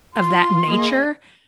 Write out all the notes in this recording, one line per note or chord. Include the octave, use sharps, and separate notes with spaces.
F4 C6
A#3 G#4 D#5